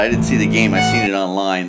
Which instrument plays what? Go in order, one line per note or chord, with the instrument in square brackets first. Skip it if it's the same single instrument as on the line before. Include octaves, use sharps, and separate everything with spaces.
[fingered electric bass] A2 E3 A3
[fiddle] F#5